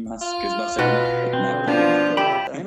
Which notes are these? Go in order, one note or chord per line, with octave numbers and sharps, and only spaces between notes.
F4
B2 F#4 B4
C4
F3 B3 D4 F4
G4 E5 B5